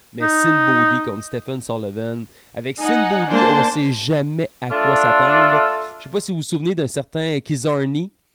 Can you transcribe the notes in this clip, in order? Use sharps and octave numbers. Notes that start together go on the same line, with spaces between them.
D#4
D#4 F#5 G#5
A#3 D4 C5 A5
A3 D4 F4 A4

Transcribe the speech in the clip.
Mais Sin Body contre Stephen Sullivan. Avec Sin Body, on ne sait jamais à quoi s'attendre. Je ne sais pas si vous vous souvenez d'un certain Kizarni,